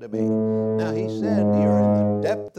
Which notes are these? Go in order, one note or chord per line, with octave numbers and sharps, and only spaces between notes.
A2
G#2